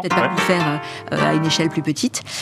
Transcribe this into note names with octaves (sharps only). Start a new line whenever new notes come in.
F#3 F4 G4
D#4 G4 A4 A#4 C#5
F4 A4 F5
G3 A3 G4 D5
D#4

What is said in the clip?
Peut-être pas pu le faire à une échelle plus petite.